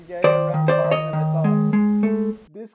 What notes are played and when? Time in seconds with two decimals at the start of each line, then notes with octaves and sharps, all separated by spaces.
0.24 D#3 C5 D5
0.54 D#3
0.68 C5 D5
0.84 D#3
0.91 C#5 D#5
1.13 D#3
1.44 G#3
1.73 G#3
2.03 A3